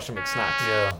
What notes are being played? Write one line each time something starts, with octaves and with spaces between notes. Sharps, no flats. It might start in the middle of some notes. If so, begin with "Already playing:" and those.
C#4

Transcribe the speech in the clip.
should make snacks. Yeah.